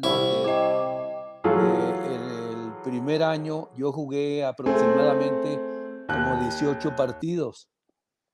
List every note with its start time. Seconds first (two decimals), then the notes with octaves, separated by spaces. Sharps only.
0.04 C2 E4 C#6
0.44 D#5 G5 D6
1.44 E3 F#3 F4 G#4 A4
4.66 A3 C4 G#4
6.09 D#2 F#6